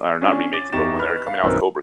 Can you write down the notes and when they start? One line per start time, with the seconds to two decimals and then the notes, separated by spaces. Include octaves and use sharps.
0.22 C#4 D4 F4
0.53 D6 A6
0.72 E2 D#4 G4 C#6 A6 E7
0.99 B4 B5 F6
1.26 F5
1.43 A#1 F#2 D#3 C4 B4 E6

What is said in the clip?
or not remaking, but when they're coming out with Cobra